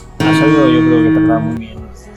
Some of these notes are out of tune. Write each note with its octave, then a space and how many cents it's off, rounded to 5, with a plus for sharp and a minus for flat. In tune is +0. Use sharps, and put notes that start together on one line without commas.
D#3 +30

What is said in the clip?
ha sabido yo creo que tratar muy bien